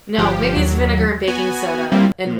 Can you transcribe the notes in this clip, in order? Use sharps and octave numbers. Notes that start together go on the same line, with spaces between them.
G1 F3 G4
D#2 F#3
B3 F#4 G#5
G3 A#3 C4 E4 F4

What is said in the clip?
No, maybe it's vinegar and baking soda and hmm.